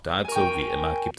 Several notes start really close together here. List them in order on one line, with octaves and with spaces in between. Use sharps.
G#5 A#4 C#6 G5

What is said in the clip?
dazu, wie immer, gibt